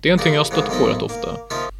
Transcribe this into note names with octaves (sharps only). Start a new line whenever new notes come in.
A1 C#3 A#4 D5 A#5
F2 G#2 D#3 E3 A#5
B1 A#3 C4 E4 A4 D#5
A#3
F3 A#3 D#4 F4 C5 E5